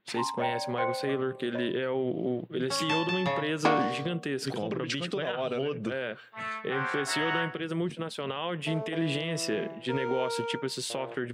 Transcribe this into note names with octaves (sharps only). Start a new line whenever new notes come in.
C#4 A5 A#5 C6
C#5 D#5 G5 A#5
D5
C5 D#5 G5 C6
D#5 D6
C#5 D#5 B5
C#4
A5
A5
C#3
A#3 D4 F#4
A3
A3 C4 C#4 G4 C5 F#5
B3 F#4 C#5 E5 F#5 A#5
A3
E3
A#4
A#2